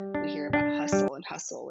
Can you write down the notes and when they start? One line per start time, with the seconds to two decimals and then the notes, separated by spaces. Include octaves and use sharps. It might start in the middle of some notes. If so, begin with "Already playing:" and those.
Already playing: G3
0.15 D4
0.53 D4
0.92 G3